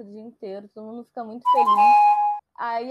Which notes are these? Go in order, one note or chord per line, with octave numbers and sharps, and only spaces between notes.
B5
G#5
C6
G#5